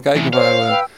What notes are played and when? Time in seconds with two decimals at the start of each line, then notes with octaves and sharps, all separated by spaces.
0.16 A2 E3
0.33 C5 C#5 F5
0.68 B4 G5 E6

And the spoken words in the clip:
kijken waar we